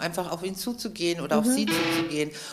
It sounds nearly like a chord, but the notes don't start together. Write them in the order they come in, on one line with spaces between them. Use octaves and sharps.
E4 B4 C5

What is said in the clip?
einfach auf ihn zuzugehen oder mhm. auf sie zuzugehen.